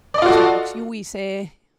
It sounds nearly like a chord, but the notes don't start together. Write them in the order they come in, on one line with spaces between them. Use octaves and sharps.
D5 D#5 F4 F#4 A4